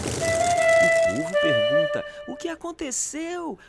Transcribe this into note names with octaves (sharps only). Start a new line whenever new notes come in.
E5
F5
E5
D5